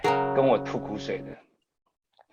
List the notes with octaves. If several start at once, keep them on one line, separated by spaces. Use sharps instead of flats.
C#3 F#3 G#4 A#4 A#5